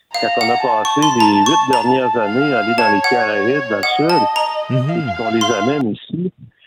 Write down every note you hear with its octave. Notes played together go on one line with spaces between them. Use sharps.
F5 A#5
F#5
A5
C#6
C6
A#5
C#6
A#5
F5
C#5 A5
F#5
D#5 F#5
A5
A#5
F5
C6